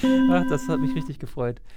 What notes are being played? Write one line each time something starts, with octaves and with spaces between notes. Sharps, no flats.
C4 B5